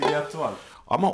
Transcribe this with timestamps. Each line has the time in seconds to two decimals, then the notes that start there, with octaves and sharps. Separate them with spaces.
0.02 B4
0.05 G#4
0.08 A4